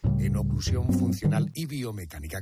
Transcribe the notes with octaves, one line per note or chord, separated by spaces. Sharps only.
C#2 A2 C#3 G3
E2 G2
G2 F#3 B3 C4
D3 D#3 G3